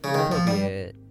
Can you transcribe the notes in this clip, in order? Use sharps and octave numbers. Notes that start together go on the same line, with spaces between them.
C#3
D#3
F3
G3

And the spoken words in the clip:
特别